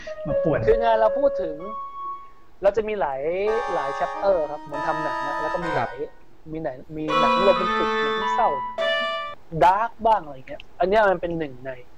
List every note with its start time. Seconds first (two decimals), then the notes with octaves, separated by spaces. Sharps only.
0.07 D#5
0.30 C#5
1.60 C#6
3.47 G#4 C#5 D5 G5 A#5 D6
4.15 D#4 D#5
4.73 E4 D#5 A5 A#5
5.62 B4 C5 F#5 A#5 C6
7.08 A#3 B4 C5 C#6 E6
7.56 A3 A4 D#6
8.22 B5
8.78 D5 E5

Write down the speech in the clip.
มาป่วนคืองานเราพูดถึงเราจะมีหลาย หลาย chapter ครับเหมือนทำหนังอะแล้วก็มีคหรับลาย มีไหนมีหนังโรแมนติกหนังเศร้าหนัง dark บ้างอะไรเงี้ย อันเนี้ยมันเป็นหนึ่งใน